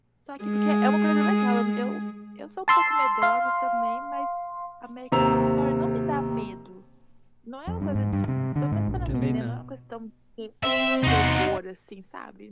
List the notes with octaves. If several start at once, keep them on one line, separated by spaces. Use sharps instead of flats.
G#3 G#4
A5 C6 E6
F5 C6
D#2 C3 A#5 E6 F7
F2
G2
G#2
G2
C3
D3
G#2
A#1
B2
C4 E5
E2 C3 D#4 F#4 F#5 C6